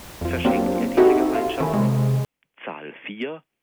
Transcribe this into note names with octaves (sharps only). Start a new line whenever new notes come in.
F2 F3
F#3 A#3 C4 D4 F4 G4
C4 D#4 E4 F#4 G4 A4
F4
D#3 A3 C#4 E4
C3 G#3